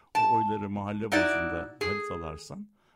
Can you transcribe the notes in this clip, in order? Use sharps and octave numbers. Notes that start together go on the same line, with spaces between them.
A5
D#4 E4 F#4 D5
G#4